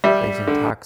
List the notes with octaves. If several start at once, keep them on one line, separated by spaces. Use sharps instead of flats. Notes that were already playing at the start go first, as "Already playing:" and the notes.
G3 E5
D3